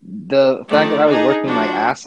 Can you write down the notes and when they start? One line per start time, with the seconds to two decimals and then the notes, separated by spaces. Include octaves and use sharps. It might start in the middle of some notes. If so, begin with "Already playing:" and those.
0.70 D#3 F3 A3 D5
1.06 D4 D#4 G#4
1.45 F3 D4 F#4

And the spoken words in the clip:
The fact that I was working my ass